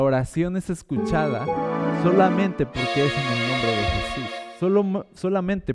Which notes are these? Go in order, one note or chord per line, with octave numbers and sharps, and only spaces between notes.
A3 G4 G#4 C#6
E3 A3 B3 C#4 B4 D5 G#5
D4
A#3 F4 C#5 D#5 F5